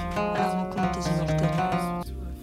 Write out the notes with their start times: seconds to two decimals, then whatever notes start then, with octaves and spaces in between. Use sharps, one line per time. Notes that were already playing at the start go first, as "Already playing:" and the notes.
Already playing: F3
0.16 G#3
0.38 F#3
0.77 F#3
0.83 F3
1.05 D#3
1.28 D#3
1.43 F3
1.58 F#3
1.72 F3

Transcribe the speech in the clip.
à la rencontre des immortels.